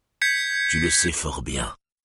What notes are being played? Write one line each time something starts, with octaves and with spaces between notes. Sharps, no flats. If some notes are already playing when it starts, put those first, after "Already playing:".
G6 G#6 B6 C#7